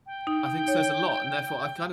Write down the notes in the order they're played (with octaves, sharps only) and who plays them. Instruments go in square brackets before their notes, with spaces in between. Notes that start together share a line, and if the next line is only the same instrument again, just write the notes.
[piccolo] G5
[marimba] D#4
C#5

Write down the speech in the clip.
I think says a lot. And therefore, I kind